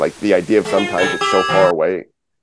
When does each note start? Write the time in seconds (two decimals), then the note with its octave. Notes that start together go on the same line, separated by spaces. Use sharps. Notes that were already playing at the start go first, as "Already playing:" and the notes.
0.65 G#3 A3
0.77 F4
0.98 B2 G3 A4 G#6
1.21 G4 D6 E6
1.49 D#2 B2 C4